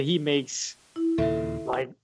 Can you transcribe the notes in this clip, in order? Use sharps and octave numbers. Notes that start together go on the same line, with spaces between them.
E4
D#2 A#2 C#3 A4 E5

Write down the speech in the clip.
he makes like